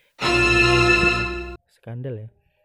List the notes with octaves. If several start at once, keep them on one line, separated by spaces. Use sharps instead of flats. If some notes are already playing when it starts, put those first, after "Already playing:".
B1 F4 E6 F6